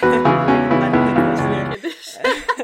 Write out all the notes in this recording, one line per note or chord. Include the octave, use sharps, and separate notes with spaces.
E2 F#4 B4
C#3 E3 E4 G#4
E2 C#4 F#4
C#3 E3 B3 E4
C#2 B3 E4
C#3 E3
C#2